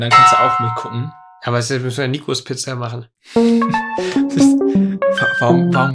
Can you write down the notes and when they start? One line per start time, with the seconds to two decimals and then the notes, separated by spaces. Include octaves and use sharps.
0.11 F#5 A#5 C6 E6
3.36 A#3
3.62 C#5
3.74 A5
3.98 F#3
4.16 C#4
4.40 C#4
4.61 G4
4.75 G3
5.02 C#5
5.18 G6
5.50 F3
5.74 F6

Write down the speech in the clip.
dann kannst du auch mitgucken. Aber jetzt müssen wir Nikos Pizza machen. Das, wa- warum warum